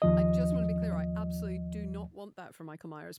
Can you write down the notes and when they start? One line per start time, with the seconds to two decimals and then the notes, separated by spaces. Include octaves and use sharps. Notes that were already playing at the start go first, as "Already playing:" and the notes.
0.02 D#2 F3 D#5